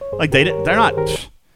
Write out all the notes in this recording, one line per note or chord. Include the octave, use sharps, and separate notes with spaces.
C#5
G2 G#4 C5
G4 A#4
D#3
A#4 C#5
G2 G#4 C5
D#3 G4 A#4